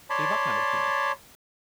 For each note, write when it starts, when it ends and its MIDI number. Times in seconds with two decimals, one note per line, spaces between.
0.10 1.12 73
0.10 1.12 74
0.10 1.12 81
0.10 1.12 83
0.10 1.12 84